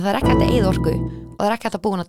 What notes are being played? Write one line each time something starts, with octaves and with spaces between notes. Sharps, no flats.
B1 F2 A2 E3 B5